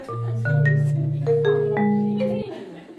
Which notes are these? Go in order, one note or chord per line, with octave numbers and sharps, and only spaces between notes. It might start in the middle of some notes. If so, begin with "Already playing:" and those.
A#2
D3
A#6
A#4
G#4
G#3
C5